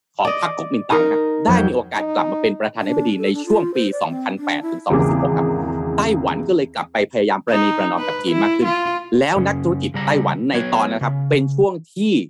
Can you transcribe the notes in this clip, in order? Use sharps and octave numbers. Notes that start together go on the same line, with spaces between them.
D5 D#5
D#4 A#4
F2 F#3 G6
D#4
D4
A4
D4
F4
C5
D5
C4
D4
E4
G#1 E2 C#3 A#3 G#4 D6
D#4
B4
E4
F4
F#2 C#3
C#3 G3 A#5
F#3 B3 C#5
C#3